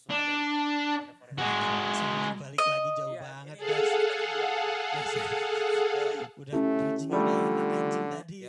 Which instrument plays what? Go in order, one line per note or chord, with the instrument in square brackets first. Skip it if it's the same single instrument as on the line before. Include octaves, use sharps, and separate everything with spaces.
[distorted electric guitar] D4
G#3 F#4
[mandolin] D#5
[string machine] G#4 A4 F5 F#5
[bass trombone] A3 [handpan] C#4 E4 G4
[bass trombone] D3 [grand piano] F3 G3 A3